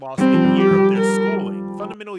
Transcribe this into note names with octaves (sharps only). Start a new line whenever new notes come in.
G3 C4
F3
G3
G4
G3
A#4